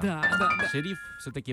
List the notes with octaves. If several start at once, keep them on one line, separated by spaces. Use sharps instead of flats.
A6
F6
D#6
D7
G#6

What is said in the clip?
Да, да, да. Шериф все-таки